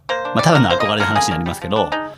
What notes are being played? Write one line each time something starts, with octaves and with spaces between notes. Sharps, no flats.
A#3 C5
D4
G3 D5
D3 A#4
A#3 C5
D#5
A#3
D3 A#4
A#3 G#4
A#3
G3
F3
D4
G#3 D#4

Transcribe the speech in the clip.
まあ、ただの憧れの話になりますけど